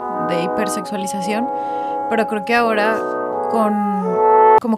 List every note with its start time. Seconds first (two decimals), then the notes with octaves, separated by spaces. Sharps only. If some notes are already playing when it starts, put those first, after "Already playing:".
Already playing: B2 G#3 B3
0.10 D#4
0.46 D#4
0.81 C#4
1.17 G#2 E3 B3
2.59 B2 F#3 A3 D#4
3.31 G#4
4.02 B2 F#3 A3 A4